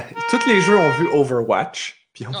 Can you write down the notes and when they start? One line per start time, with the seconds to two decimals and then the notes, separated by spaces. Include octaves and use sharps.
0.16 A#4